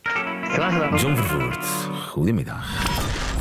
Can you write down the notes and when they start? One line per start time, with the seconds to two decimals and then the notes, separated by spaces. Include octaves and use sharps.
0.06 A#4
0.15 F#3 A#3 C#4 G4 A4
0.27 E4
0.43 E4
0.50 F4
0.61 F#3 A#3 C#4 E4
0.72 F4
0.84 E4
0.95 F4
1.06 D3 F#3 B3 F4
1.18 E4
1.25 F#4
1.29 F4
1.40 E4
1.52 D3 F#3 B3 F4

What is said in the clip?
Graag gedaan. John Vervoort, goedemiddag.